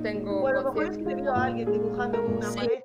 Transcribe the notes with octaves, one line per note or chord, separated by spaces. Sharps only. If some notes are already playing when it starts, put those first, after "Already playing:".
Already playing: A#2 D#4
G#3
D#4
G#3
G#3 D#4
G#3 F4
A#2 F4
G#3 G#4
G#3
A#4
A#2